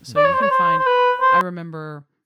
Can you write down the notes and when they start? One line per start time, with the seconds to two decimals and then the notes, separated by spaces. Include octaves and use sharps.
0.16 D5
0.25 C#5
0.34 C5
0.42 C#5
0.51 C5
0.79 C5
0.86 B4
1.21 C5